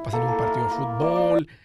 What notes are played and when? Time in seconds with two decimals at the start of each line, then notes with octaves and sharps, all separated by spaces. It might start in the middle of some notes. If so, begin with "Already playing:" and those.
Already playing: E4
0.13 A#3 A4
0.28 A4
0.42 E4 A#4
0.71 A#3
1.02 E4 D5
1.16 D5